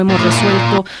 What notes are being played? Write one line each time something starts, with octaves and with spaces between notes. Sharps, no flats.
A#2
A2
A#2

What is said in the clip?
hemos resuelto,